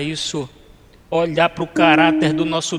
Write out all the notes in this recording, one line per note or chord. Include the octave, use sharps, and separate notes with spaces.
D#4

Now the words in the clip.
isso, olhar para o caráter do nosso